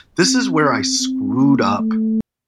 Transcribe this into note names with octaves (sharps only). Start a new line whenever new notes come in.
C4
C4
C4
A#3
A3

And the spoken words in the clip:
"This is where I screwed up,"